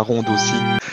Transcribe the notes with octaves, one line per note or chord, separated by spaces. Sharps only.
A#2 G3 G5